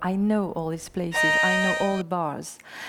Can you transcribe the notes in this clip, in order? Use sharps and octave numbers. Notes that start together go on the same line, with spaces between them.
D#5 G5 A#5